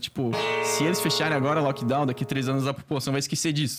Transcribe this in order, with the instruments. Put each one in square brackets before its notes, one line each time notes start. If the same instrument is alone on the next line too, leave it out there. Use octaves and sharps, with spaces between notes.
[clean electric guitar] A#2 [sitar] G#3 A3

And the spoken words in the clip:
Tipo, se eles fecharem agora lockdown, daqui a três anos a população vai esquecer disso,